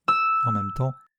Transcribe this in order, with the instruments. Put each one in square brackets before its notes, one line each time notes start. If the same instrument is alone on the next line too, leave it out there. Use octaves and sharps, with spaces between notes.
[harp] E6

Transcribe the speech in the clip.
En même temps,